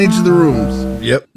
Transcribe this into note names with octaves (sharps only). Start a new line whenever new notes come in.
A3
D3
C2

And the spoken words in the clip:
each of the rooms. Yep.